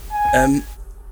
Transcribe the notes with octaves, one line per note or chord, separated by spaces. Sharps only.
G#5